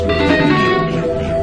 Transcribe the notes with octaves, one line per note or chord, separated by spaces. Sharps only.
G4
D4
D#5
D4
F#4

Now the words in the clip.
pueblo mío y